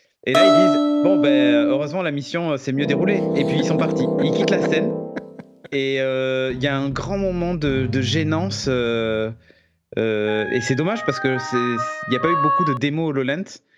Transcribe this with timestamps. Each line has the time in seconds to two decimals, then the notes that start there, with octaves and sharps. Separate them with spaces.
0.35 D4 E5
2.77 G2 E3 G3 A3 A#3 C4
6.50 C3
6.91 F1
7.66 G#2 C#3
8.64 E2
10.28 G#5
10.96 D#5
11.17 G5
11.36 D#4
11.55 D#6
11.78 D#5
12.22 C#5